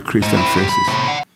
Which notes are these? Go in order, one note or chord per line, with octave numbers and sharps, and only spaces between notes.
G#2
C4 E4
C2 G4
B5
A2 C3
D5 F#5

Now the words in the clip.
Christian faces